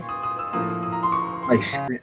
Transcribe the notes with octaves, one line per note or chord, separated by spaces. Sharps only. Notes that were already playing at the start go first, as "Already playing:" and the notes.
Already playing: A#2 C6 C#6
D#6
D#6
E6
A2 F3 A#3 D#6
D#6
A#5
C6
C#6
C6
C#3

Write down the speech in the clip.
f- My screen.